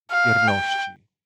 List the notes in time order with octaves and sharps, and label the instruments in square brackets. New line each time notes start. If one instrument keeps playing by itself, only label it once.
[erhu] F5
G5